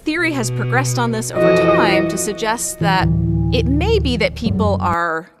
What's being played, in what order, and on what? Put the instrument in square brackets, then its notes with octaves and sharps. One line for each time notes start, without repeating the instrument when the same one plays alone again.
[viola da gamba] B2
[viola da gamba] F2 E3 F#4 [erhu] D#5
[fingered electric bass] E3
D1 E3
F#2 G3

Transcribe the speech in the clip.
theory has progressed on this over time to suggest that it may be that people are